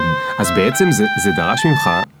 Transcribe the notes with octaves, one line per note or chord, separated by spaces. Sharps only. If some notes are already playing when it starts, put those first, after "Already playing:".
Already playing: C5
E5
G5
G5
A5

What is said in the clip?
אז בעצם זה, זה דרש ממך